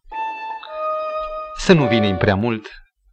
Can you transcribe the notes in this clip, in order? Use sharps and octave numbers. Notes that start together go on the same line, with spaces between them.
A5
D#5 D#6
F#4 D5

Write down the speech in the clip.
să nu vinim prea mult